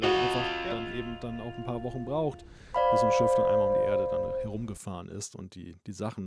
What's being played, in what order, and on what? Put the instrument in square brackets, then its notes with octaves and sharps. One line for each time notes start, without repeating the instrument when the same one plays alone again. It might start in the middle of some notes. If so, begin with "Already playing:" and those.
[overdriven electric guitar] F4 D#5 [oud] F#4
[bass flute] C5 [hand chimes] D5 F5 B5